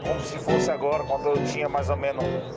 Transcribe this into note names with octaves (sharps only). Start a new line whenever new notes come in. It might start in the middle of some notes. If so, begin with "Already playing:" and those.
D2 D#5
C#3 F#3 B3 D4 E5
D2 A5
C#3 F#3 B3 D4
F2
C3 F3